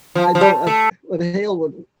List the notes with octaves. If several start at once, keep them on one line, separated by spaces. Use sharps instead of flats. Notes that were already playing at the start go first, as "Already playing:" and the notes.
F3
F3
G3
A3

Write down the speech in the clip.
I don't. I, but Hale would